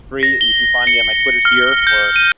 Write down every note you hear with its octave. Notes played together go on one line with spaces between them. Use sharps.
A#6
G7
C#7
F6
G6
D#7